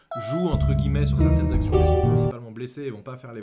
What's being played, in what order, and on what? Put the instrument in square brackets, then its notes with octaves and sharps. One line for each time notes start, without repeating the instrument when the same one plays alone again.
[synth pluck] E5
[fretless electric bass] C#2 G2
[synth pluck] D#2 E3 D#4
[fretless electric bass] G1
[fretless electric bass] D#2 [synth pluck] F#4 G4 D5
[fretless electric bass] A#2 D3 D#3